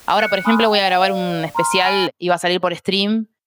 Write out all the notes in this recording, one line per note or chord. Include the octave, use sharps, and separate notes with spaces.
F#6 C#7
G#5 B5 C6 D#6 F6 F#6
G5
D5 F5
A#5 C6 F6
G#5 B5 F6 D7 D#7